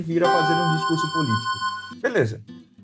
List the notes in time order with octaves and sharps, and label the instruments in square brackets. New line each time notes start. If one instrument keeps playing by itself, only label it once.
[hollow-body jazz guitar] G4 [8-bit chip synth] C6 F#6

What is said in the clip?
vir a fazer um discurso político. Beleza.